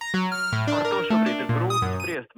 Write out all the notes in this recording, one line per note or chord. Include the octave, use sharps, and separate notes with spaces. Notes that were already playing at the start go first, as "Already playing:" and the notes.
A#5
F#3
F6
A2
D4
A#4
A3
D4
A#2
D#6
F#2
D#7